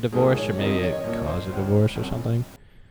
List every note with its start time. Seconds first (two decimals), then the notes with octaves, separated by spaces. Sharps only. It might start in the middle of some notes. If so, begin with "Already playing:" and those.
0.12 A#1 G#2 D#3 G#4
0.36 C#5
0.58 F2 C3 D#3 D#5
0.70 D#5
0.81 C#5
0.92 D#5
1.04 A#1 A#2 C#5
1.27 C5
1.50 C#2 C#3
1.95 G#1 F#2 C#3